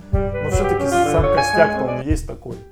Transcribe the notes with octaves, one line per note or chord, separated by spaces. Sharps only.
G3
B4
F#3
G4
C#4
F4
D3
C#5
G#5
G#3
C4
D5